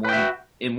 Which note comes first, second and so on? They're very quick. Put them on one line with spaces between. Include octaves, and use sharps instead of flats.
B4 G5 E5 F#4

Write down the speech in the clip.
one in